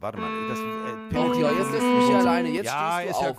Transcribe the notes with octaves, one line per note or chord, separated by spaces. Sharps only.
A3
B3
A3
B3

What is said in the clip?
Warte mal, das äh, Ach ja, jetzt lässt du mich hier alleine. Jetzt ja, stehst du ist ja auf.